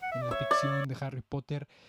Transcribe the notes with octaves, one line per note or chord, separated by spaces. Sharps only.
F#5
E5
D5
C#5 E5
D5